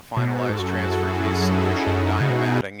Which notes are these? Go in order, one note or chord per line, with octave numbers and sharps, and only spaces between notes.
B2 F#4 A4
G#2
F#2 E4 G#4
C#4 E4
D#4 F#4
E4 G#4
F#2 D#4 F#4
E4 G#4
C#3
B2